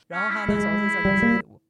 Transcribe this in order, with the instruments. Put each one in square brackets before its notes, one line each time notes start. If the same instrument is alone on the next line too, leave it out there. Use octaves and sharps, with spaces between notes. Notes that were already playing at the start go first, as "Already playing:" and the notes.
[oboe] C#4
E4
[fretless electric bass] G#3
G3
A#3